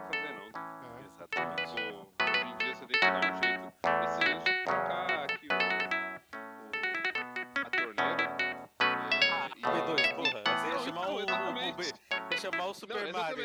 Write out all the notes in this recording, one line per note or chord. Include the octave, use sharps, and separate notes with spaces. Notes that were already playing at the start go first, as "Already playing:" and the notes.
Already playing: F#2 E3 A3 C#4
A4
A2 E3 C#4
A4
E2 C#3 E3 B3 F#4
B4
B4
A2 F#3 B3 B4
A4
B4
A4
A4
F#2 F#3 A3 C#4 F#4
E4
F#4
E2 E3 A3
E4
F#4
F#4
E2 C#3 F#3 C#4
F#4
A4
F#2 F#3 B3 B4
A4
F#4
A4
E4
A2 A3 C#4
A4
F#4
E4
F#4
B2 B3 A4
F#4
C#4
F#4
E4
E2 B2 A3 C#4
E4
F#4
B2 F#3 A3 C#4 B4
E5
C#5
C#2 B2 A3
C#5
E5
A5
A2 E3 B3 F#5
A2 F#3 B3 E5
A2 F#3 A3 C#4 C#5
B4
E4